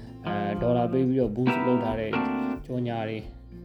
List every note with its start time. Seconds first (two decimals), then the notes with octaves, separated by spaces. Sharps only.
0.27 F3
1.47 B3 E4 G4 A#4 B4 E5
2.13 A3 A#3 C4 D4 F#4 A#4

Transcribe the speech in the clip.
အဲဒေါ်လာပေးပြီးတော့ boost လုပ်ထားတဲ့ ကြောညာတွေ